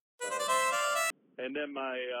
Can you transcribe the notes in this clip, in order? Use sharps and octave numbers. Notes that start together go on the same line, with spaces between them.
B4
C5
D5
C5 E5
D5 F5
E5